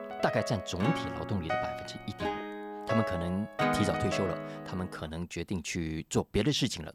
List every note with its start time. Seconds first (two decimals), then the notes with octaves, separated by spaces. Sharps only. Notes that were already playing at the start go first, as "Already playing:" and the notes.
Already playing: G#3 B3 C#5 E5
0.11 F#5
0.20 E5
0.28 D#5
0.36 C#5 E5
0.80 A#2 F#3 C#4
1.50 D#5 F#5
2.20 G#3 D#4 G#4
2.89 C#5 E5
3.59 D#3 G#3 B3 D#5 F#5
3.76 D#5 F#5
3.94 D#5 F#5
4.12 C#5 E5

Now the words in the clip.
大概占总体劳动力的百分之一点五。他们可能提早退休了，他们可能决定去做别的事情了。